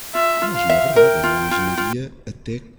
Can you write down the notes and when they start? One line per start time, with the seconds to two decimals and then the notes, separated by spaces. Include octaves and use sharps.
0.15 F4 E5
0.42 F4
0.55 F5
0.69 E5
0.96 A#4 G5
1.23 F4
1.51 F4
1.77 F4